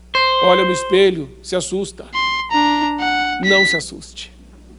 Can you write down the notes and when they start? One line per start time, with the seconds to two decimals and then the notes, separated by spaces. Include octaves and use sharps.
0.15 C5
2.14 C6
2.51 D4 A#5
3.00 F#5
3.45 B6